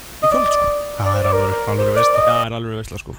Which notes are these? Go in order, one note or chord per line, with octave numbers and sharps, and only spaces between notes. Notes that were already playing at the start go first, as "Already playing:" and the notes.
D#5
D5
D5
C5
D5
A#4
C5
D5
D#5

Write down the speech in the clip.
í kvöld, sko. Það er alvöru veistla Já, það er alveg veistla, sko.